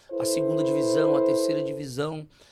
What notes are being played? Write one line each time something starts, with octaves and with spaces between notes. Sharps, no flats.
E4 A4 B4 C5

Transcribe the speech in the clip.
a segunda divisão, a terceira divisão.